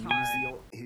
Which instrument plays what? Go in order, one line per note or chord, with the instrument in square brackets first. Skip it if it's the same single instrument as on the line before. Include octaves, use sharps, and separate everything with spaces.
[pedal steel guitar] G#5